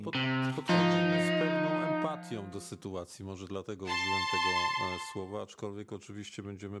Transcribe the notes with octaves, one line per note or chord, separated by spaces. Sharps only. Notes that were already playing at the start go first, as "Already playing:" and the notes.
C3
F3 D#4
A5 C6